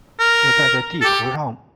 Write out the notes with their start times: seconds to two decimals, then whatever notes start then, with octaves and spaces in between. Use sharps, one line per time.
0.20 A#4
1.01 A4
1.05 G4